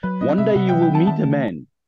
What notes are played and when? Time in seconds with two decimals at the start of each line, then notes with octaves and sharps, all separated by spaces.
0.03 F#3 B4
0.21 C4 D#5
0.38 C3 E5
0.56 C3 F#5
0.69 F#3 G5
0.82 G5
0.90 C4 A5
1.07 D#3 A5
1.25 A3